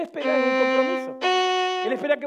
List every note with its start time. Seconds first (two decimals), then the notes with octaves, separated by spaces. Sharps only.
0.21 C4
1.22 F#4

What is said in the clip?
espera es un compromiso. Él espera que